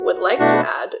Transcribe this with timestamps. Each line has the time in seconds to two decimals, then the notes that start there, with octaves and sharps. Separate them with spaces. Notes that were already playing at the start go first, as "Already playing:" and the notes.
Already playing: F#4
0.25 F#4
0.39 B2 A3 D4 E4 F#4 A4